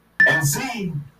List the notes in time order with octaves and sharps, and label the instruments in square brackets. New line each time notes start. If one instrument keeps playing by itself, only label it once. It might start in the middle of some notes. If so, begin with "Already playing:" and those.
[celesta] A6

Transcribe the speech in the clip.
and see